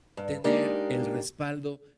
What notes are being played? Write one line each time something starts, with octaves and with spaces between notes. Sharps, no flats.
G2
G#3 A#3 D4 D#4 G4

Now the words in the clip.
tener el respaldo